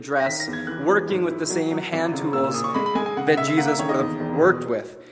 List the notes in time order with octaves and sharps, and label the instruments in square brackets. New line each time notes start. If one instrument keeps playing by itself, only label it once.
[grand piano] A#6
[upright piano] D#3 [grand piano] B6
[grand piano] A#6
[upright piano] E2
[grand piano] G#6
[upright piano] E3 [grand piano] F#6
[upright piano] E3
G#2
E4
F#3
F#3
G#1
C#3
[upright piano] A#2 [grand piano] E6
[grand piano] E6
[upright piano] A#2 [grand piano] D#6
[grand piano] C#6
[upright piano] G#3 [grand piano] B5
[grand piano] B5
[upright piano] G#3 [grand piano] G#5
[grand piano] G#5
[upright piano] C#3 [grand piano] F#5
[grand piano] F#5
[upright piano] C#3 [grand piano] E5
[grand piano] E5
[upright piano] A#3 [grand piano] F#5
[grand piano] E5
[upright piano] D#3 [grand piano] C#5
[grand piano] D#5
[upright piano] E2
E1
B2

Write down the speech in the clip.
dress working with the same hand tools that Jesus would have worked with.